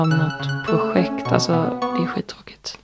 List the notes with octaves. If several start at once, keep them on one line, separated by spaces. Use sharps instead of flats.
E6
C#3 F#6
F#6
C#3
F#6
A3 E6
C#4
B2 C#6
B3
B3 C#6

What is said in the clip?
om något projekt. Alltså det är skittråkigt.